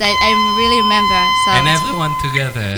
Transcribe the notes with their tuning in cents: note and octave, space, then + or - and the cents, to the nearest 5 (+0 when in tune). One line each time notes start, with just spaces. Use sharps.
C6 -35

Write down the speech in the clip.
I, I really remember. So and everyone together.